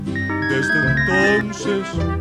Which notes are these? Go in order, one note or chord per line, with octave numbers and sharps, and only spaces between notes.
A#6
D#4 G4
G#6
G6
A3 G#6
A#6
C#4 F4 A#6
A6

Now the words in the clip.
Desde entonces,